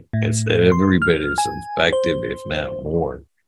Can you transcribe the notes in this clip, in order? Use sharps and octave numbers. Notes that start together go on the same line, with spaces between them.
A2
C6
F6
G#5
C5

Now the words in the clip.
is every bit as effective, if not more,